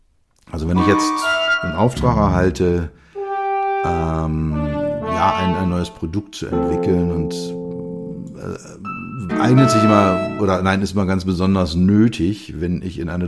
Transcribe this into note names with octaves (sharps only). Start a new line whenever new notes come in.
D#4 F#5 B5 C#6 D6
E5 F6
C#2 E3
G4
D4
A3
F3 C4 A4
E6
F#3 A3 D#4
A3 A4 E5 E6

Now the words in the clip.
Also wenn ich jetzt den Auftrag erhalte, ähm, ja, ein, ein neues Produkt zu entwickeln und äh, eignet sich immer, oder nein, ist mal ganz besonders nötig, wenn ich in eine